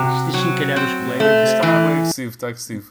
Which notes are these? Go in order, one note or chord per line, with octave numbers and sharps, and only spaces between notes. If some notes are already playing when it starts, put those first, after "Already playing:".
Already playing: C3 F#4
F#3
C4
A3
E3